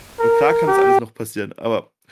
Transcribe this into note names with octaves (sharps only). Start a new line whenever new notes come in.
A#4
G4